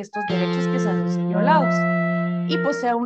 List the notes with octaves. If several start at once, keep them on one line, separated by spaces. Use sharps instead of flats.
G#5
F3 A4
G#3
E5
A#4